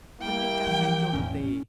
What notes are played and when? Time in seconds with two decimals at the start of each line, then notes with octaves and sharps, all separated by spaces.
0.21 G3 A#3 E4 G5
0.66 E3 F3
1.13 A1 E2 C#4